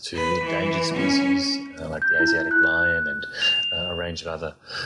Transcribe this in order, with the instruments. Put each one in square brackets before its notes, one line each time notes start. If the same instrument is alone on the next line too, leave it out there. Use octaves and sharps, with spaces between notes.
[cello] B4
E3
C#4
[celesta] G6
E4
F#6
F7